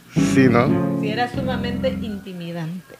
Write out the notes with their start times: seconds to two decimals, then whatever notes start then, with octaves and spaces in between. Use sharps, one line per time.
0.16 G#1 E3 G3 C#4
0.66 A2 C#3 F3
1.34 F1 C2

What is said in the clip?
Sí, ¿no? Sí, era sumamente intimidante.